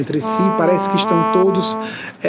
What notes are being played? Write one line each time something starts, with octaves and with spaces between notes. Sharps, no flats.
A3
G3
A3
A3